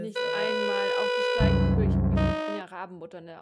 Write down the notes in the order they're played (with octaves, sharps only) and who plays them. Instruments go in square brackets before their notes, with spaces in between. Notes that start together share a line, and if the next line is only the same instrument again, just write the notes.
[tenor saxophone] B4
[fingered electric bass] C2 F#2
[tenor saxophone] D#4